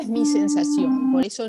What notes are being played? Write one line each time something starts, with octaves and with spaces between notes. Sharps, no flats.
D4
C4